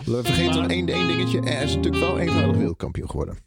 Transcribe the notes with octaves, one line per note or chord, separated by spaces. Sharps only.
F2 E3 G#3 C4 F4
A#2 F3 C4 G#4
E2 C#3 G3 C#4 F4
G4
G2 E3 A#3 C#4 G#4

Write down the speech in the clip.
We vergeten Maar- nog één, één dingetje. Er is natuurlijk wel eenvoudig wereldkampioen geworden.